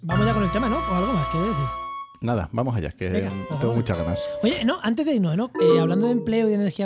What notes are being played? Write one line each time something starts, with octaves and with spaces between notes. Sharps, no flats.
A#1 C3 F3 C4 E5 C#6 F6 A6
G4 C5 F5
C3 A#4
D4 B4 C#5
D#4 F#4 A#4 B5
E3 F#3 C4 G#4 B4 C5
D#3
A#5
A#4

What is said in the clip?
vamos ya con el tema, ¿no? O algo más, quiero decir. Nada, vamos allá, que Venga, pues tengo vamos muchas allá. ganas. Oye, no, antes de irnos, ¿no? Eh, hablando de empleo y de energía